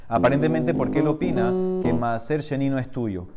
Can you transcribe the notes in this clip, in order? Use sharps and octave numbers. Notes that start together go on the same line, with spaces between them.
F2
B2
G#1
D#3
E1
F#3
E2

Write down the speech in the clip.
Aparentemente porque él opina que Maaser Sheni no es tuyo.